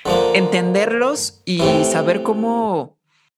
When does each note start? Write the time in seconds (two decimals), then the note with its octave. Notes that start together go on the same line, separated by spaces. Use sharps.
0.06 D3 F3 A#3
1.60 A2 C3 E3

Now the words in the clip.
entenderlos y saber cómo